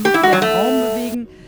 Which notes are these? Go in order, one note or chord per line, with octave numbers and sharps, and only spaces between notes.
G4
E4
F#4
F#3
A3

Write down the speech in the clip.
luftleeren Raum bewegen,